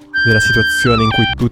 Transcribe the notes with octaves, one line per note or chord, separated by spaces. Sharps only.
G6
E6
D6
G5